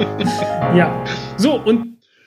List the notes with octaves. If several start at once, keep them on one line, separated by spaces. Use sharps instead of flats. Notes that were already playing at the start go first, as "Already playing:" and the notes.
Already playing: G#1 G#2 G#3
G#5
D#5
F5
C2 A#2 G#3 C4 F5
G#5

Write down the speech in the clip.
Ja. So, und